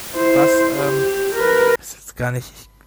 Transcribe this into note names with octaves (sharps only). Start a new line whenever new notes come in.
E4 C5
G4
A#4 B4